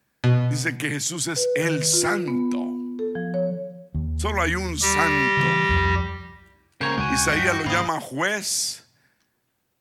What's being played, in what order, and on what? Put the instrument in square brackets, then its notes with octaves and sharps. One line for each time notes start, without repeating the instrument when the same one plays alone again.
[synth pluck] B2
[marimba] B4
D#3
F4
B3
A4
F3
C#5
[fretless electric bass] D#2
[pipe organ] G3 G4 A#6
[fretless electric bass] C#3 E3
C2 F2 F3
[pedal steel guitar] C#3 C#5 A#5 [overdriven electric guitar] A#3 C4 [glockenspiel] G6
[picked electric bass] D2 C#3 G#3 [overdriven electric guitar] F#4 [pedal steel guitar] G5 G#5
[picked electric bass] G2 [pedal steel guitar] D#5 G5 [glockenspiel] A#6
[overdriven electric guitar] D#2 C4 [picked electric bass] G#2 [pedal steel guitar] F5 [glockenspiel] B5 D#6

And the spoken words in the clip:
dicen que Jesús es el santo. Solo hay un santo. Isaías lo llama juez.